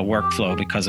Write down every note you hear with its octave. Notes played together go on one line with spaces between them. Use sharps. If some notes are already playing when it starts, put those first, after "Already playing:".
Already playing: F2
G4
G#4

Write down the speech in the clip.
workflow because